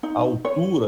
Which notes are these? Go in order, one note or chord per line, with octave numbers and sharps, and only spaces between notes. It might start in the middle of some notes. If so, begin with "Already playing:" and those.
D#4
C#5